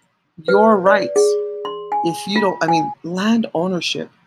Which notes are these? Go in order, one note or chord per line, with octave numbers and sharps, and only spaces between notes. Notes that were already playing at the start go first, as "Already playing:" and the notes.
B4
D5
G#4
C6
G#5
F4
G#5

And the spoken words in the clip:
Your rights. If you don't, I mean, land ownership,